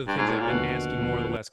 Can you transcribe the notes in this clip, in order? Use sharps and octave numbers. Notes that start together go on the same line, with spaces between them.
G2
G#2
A2
A#2
D#2 B2 D3 F3 A#3
D#2 D3 F3 A#3